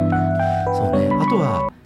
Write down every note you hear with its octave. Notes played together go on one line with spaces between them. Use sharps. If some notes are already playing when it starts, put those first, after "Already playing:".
Already playing: G2 E3 B3 D4 E5
F#5
G5
B4
C#3 G3 B3 D4 C#5
B5
B5
C#6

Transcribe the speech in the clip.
そうね。あとは